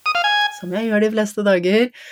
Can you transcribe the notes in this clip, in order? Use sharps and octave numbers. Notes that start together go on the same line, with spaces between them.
D#6
F5
G#5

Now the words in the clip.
som jeg gjør de fleste dager.